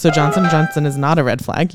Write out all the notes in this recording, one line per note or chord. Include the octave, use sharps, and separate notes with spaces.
F5
G#4
E5
G5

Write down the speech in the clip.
So Johnson Johnson is not a red flag.